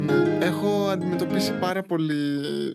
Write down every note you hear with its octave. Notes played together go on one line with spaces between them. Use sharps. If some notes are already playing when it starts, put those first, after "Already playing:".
Already playing: G#2 D#3 G3
F4 G#4
D#4 G4
C#4
C4 D#4
G#3 C4
A#3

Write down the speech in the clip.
Ναι. Έχω αντιμετωπίσει πάρα πολύ